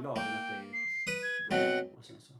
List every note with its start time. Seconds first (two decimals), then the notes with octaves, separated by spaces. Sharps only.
0.16 A#3 G5
0.73 C7
1.07 B4 D#6
1.23 G#6
1.51 B2 F#3 C4 F#5